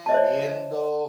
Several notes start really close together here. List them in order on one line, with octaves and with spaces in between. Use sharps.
A5 D#5 E5 C5 C#5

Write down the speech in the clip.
está viendo.